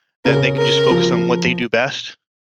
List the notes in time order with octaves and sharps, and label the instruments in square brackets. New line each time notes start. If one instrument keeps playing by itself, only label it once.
[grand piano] C#3 [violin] A#4
[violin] A#4
[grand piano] F3